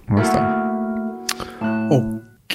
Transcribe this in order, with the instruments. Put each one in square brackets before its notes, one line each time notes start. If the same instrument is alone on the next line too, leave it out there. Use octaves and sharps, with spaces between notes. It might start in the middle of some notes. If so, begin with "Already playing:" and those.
[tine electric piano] A3 [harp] A#3 E4 F#4
[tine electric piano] A2 [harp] F#6 E7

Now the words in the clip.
just det. Och